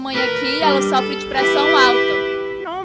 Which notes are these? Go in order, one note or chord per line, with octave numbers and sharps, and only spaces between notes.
A#4 B4
G3 D4
A4
E4 G4 B4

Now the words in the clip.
mãe aqui e ela sofre de pressão alta. No